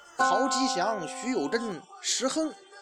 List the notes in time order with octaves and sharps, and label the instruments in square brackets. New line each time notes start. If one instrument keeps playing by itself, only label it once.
[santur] C4 F#5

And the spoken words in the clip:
曹吉祥、徐有贞、石亨